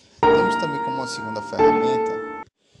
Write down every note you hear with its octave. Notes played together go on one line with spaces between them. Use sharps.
A#4 A#5
A4 A5